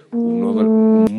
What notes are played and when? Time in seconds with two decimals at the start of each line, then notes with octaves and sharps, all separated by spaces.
0.13 A#3
0.54 A3